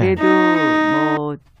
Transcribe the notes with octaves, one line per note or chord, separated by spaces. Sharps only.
D#4